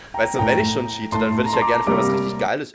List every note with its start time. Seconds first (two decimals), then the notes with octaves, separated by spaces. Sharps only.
0.14 G5 A#5
0.39 A2 A3 G5 A#5
1.12 A2 A3 A5 C6
1.37 C6
1.46 A#5
1.53 A5 C6
1.62 A#5 D6
1.86 C3 G3 A#3 A#5 D6